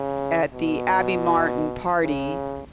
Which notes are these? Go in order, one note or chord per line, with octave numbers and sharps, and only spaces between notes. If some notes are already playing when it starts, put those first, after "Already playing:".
Already playing: C#3
B2
C#3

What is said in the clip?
at the Abby Martin party,